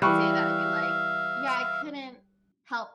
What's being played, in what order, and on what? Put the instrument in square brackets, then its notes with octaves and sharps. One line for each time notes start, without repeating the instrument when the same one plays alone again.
[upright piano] E3 C#6 F#6 [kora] G3 [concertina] E5 F5